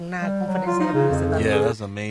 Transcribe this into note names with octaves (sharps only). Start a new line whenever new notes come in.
G3
F#3
F4
D#4
C#3
F2
G#4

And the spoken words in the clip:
una conferencia de prensa también Yeah, that's amazing.